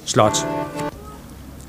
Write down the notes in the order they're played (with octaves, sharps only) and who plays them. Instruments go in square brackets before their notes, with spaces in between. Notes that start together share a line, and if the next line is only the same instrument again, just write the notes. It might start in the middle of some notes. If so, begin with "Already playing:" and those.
[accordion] D2 C3 E3 A3 D4
E3 A3 D4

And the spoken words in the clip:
Slot.